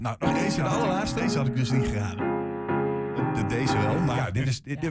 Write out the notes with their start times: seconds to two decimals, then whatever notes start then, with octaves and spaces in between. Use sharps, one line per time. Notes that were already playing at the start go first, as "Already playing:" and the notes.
0.22 F2 D#3 A#3 C#4
0.71 F2 D#3 A#3 C#4
1.20 A#1 A#2 G#3
1.69 A#1 A#2 G#3
2.19 F2 C#3 G#3 F4
2.68 F2 C#3 G#3 F4
3.18 F1 F2 D#3
3.66 F1 F2 D#3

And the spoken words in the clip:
Nou, nog eentje, de ik- allerlaatste. deze had ik dus niet geraden. Ja. Eh, de- Deze wel, maar... ja, dit is, dit- Ja.